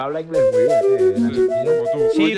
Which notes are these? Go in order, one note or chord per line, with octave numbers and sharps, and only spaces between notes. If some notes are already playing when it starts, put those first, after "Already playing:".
C5
B4
E5
G4
F#4
A#3
F#4
E5
A#4
E5
A4
D#4